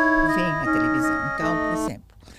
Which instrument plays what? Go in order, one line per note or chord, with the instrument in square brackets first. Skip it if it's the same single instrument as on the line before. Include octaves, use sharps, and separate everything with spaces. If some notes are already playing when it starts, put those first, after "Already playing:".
Already playing: [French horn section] D#4 [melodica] E4 C#5
[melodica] D#5
[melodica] C#4 [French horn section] D#4
[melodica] D#5
[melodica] A3 [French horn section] D#4